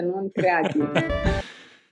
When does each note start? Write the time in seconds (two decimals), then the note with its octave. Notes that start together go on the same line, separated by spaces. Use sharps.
0.80 D3 D4
0.95 D3 E4
1.09 F2 D5
1.26 A#2 G4 A5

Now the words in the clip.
nu în creație.